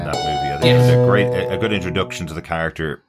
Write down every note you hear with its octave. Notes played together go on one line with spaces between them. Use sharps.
F#5
B2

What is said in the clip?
in that movie. I think Yes. it was a great, a, a good introduction to the character.